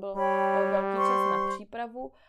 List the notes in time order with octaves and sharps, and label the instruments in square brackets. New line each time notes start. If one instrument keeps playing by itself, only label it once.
[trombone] G3 [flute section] C#5 G5 B5
[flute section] C5 C6 C#6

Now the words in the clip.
byl eh, velký čas na přípravu,